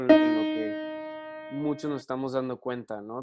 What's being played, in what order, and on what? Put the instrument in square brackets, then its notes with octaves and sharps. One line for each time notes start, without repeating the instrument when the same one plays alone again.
[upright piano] D#4